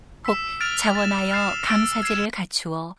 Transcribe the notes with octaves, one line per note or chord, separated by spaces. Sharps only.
E6 B6 E7
F6 A6 D7 F7
A6 E7
F6 A6 C7 E7
E6 A6 D7
G#6 C7 E7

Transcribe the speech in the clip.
혹 자원하여 감사제를 갖추어